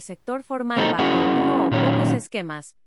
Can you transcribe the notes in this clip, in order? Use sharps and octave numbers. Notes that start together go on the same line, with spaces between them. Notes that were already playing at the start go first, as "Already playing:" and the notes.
A#3 C4 D#4 F#4 A4
C#4 E4 F#4 G#4 A#4
A#2 D#3 F#3 C#4